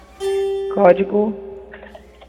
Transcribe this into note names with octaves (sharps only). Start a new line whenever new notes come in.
G4 A5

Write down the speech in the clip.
Código